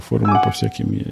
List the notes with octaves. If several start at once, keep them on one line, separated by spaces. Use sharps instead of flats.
F#5 G#5 D6 E6